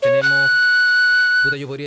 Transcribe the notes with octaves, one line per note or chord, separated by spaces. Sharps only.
C#5
F#6